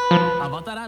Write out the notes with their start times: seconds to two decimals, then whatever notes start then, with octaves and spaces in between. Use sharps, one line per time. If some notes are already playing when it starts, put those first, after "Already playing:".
Already playing: B4
0.11 F3